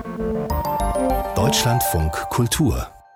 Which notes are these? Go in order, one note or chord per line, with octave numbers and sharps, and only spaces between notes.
A3
C4
A3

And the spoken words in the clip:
Deutschlandfunk Kultur